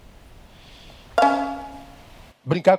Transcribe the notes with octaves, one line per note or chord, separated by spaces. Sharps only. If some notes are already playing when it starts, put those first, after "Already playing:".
C#4 F5